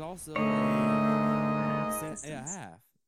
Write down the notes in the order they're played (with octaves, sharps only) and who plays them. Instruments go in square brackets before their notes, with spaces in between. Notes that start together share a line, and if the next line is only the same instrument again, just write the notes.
[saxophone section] G#2 A#3 D#5 [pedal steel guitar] D3 C#5 [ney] A3